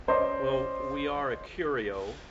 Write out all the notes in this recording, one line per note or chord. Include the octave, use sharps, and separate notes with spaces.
C#4 C5 D5 D#5 C6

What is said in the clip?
Well, we are a Curio